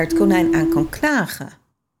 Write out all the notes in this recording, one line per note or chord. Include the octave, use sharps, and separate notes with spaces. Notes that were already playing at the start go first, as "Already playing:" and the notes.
E4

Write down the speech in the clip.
het konijn aan kan knagen.